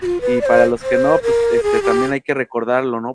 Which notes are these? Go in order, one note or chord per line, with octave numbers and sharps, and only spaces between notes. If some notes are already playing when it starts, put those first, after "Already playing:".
F#4
F4
B4
D5
C5
C5
A#4
G#4
G4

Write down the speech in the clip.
y para los que no, pues este también hay que recordarlo, ¿no?